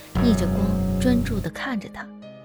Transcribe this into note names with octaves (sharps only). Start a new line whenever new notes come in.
E1 F#2 F#3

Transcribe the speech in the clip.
逆着光专注地看着他，